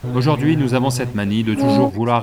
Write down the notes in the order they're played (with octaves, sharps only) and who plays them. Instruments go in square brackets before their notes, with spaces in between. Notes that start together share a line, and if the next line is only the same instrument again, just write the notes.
[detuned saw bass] B2
[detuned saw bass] G#3 [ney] C#4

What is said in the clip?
Aujourd'hui, nous avons cette manie de toujours vouloir